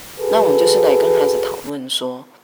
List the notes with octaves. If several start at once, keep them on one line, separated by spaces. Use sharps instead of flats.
F#4 G#4 A4 B4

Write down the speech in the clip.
那我们就是来跟孩子讨论说，